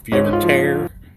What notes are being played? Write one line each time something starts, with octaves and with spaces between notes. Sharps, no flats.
G#2 C#5
F4
F3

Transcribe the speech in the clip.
If you ever tear